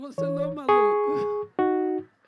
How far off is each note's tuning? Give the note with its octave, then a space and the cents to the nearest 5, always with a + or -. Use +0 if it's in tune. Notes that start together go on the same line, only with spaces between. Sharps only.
E3 +0 C#5 +0
G#4 +0 C#6 +0
D#4 +0 F#4 +0